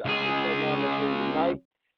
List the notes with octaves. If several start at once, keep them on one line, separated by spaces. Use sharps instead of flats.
C#2 G#4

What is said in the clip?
got a good show lined up for you tonight.